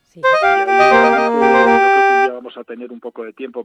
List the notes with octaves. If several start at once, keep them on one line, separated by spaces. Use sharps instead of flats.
C5
D#5
G4 F5
G4
D#5
A#3 C5
D#5
F5
A#3 D#5
G4
C5
G4